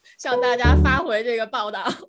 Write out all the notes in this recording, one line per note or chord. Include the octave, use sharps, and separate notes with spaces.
B4
D#2 D3 F#3